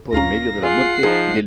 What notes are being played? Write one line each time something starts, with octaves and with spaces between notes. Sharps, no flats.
D2 A#2 C#4 F5 A#5 A#6
F4 G#4 F#5 C7
F3 D#4 F4 G#4 C5